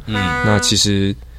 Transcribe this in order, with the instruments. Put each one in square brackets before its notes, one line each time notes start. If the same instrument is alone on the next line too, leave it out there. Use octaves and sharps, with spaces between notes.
[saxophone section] B3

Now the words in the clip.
嗯，那其实。